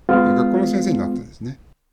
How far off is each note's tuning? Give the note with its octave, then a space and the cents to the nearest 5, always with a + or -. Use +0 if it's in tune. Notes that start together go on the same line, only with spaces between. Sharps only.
G#3 +0 B3 +35 F4 +0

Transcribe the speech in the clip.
えー学校の先生になったんですね。